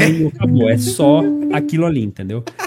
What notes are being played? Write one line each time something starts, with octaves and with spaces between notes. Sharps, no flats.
A2 B3
D4